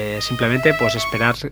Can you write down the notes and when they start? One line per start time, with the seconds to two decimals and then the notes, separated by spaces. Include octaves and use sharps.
0.16 D#5
0.54 E5
0.99 C#6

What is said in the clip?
simplemente pues esperar